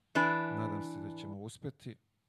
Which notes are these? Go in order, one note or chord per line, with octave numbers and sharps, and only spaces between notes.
E3 D4 B4